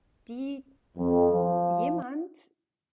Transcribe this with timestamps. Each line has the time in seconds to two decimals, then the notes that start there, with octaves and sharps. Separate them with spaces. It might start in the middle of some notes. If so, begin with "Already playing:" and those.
0.97 F2
1.30 F3